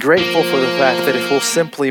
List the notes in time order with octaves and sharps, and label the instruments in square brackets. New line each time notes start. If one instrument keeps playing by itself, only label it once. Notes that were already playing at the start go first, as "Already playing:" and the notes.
[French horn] F3 [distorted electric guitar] A#3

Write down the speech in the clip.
grateful for the fact that if we'll simply